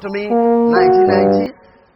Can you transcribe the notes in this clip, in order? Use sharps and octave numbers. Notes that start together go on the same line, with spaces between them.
A#3
F#4
G2